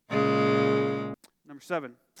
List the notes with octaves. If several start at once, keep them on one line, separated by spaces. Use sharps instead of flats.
A#2 C#3 G#3